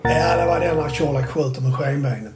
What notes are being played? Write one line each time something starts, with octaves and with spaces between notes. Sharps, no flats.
C#2 A#2 A#4 F#5 A#5 A6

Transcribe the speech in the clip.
Ja, det var den när Colak skjuter med skenbenet.